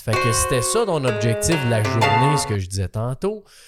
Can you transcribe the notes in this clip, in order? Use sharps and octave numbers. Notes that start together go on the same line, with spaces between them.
F#4 C5
G#3
F#3
C3
C#3 B3 F5 A5